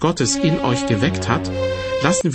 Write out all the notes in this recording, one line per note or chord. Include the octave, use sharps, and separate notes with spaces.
C#4
F#2
C5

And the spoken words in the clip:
Gottes in euch geweckt hat, lassen